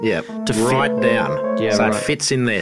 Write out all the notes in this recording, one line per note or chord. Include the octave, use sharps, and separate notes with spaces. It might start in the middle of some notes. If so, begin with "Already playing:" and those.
Already playing: A#4
A3
B4
C5
C5
C#5
D#5